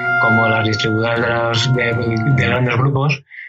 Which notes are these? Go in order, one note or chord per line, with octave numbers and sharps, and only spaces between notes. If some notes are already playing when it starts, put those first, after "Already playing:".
Already playing: B2 F5
F5
A#2
A2
A2
G2